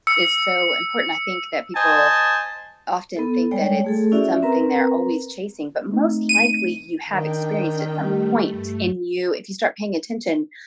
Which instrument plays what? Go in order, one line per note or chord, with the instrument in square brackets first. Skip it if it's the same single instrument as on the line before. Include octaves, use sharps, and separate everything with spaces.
[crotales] E6 C#7
[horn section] C5 D#5 G#5 A5
[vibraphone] B3 A4
G3 G#3 C#5 D5 G5
A3 G#4 A4
C#4 E4 F#4 D5 E5
C4 A#4 B4 A#5
[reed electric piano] A3 C4 D#4
[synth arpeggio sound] D#7
[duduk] D#3 [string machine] D4 G5
[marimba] G3 G4 [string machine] A3
[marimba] G2